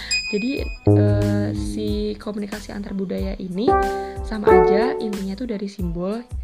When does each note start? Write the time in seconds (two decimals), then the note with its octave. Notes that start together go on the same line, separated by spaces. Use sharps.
0.11 D#7
0.87 G#2
3.68 G4
4.47 F#4 A4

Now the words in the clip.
jadi uh, si komunikasi antar budaya ini sama aja intinya tuh dari simbol